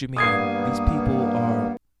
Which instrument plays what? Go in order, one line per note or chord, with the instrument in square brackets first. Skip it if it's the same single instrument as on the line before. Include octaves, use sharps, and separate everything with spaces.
[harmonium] G2 A#3 B3 [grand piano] D#6 G#6 C7